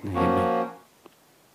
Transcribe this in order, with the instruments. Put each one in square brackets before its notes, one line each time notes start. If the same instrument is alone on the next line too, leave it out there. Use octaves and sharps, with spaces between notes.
[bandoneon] F3 A#3 C#4 F#4